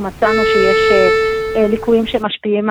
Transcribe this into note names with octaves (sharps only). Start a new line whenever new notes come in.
A4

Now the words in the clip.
מצאנו שיש אה, ליקויים שמשפיעים